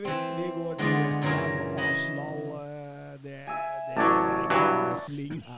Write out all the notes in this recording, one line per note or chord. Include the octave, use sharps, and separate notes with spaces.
E3 C4
D3 G#3 B3 F4 G#4 D5
F#2 A#2 C#3 E3 G#4 A#4
E3 D#5 B5
E5 G#5
A1 F#3 C#5 D5 A5
G2 E3 F#3